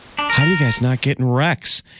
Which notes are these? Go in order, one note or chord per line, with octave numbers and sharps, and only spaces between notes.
D4
A#4
A#4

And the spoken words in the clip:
How do you guys not get in wrecks?